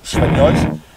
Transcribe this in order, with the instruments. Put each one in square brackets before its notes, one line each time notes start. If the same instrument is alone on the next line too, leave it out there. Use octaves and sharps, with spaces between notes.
[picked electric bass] E1 A#1 D#2